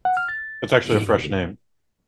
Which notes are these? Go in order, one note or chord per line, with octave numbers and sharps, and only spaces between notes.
F#5
F6
A6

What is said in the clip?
That's actually a fresh name.